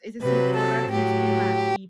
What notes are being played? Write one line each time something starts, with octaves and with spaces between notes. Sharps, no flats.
C3 F#3 B4
A4
A2 F#3 G4